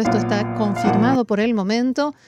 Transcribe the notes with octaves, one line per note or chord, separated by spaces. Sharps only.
A#1 A#2 F#3 B3 F4 F5
F5
A#1 A#2 F3 A#3 F#5